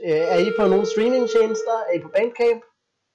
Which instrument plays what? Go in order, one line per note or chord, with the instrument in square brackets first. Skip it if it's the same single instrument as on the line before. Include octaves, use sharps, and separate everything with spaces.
[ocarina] A4 [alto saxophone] A#4